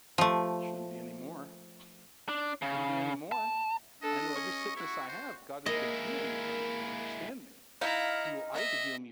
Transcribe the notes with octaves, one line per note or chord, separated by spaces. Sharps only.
F3 A3
D4
C#3
A5
D4 A4 D#5
C#4 C#6
E4 F#4
C5
G#3 A#3 E4 A#4 D#5
D#4 E4 F5 A#5
D#5 E5